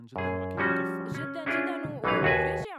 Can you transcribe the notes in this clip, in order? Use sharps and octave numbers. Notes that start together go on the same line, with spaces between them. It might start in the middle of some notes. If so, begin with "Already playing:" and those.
F#2 G#4
F3 G3 C#4 F#4
C#4
C#4 D4 E4 F4 G#4
A1 E3 F#3 D#4 B4 F5
D#2 F#4 G#4 B4 G#5